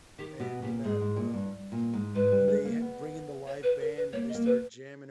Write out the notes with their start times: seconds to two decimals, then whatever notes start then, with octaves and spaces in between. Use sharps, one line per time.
0.19 D#3 G4
0.40 B2 G4
0.62 A#2 G4
0.84 G#2 G#4
1.01 G#2
1.16 A#2
1.33 G2
1.72 A#2
1.94 G#2
2.15 G#2 B4
2.32 G3
2.48 G#3
2.65 A#3
2.82 B3
3.47 C#5
3.63 B4
3.80 A#4
3.96 B4
4.13 A#3 C#5
4.29 D#5
4.35 A#3
4.46 B4